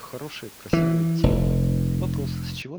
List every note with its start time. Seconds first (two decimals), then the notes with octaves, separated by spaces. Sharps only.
0.73 E3
1.24 F1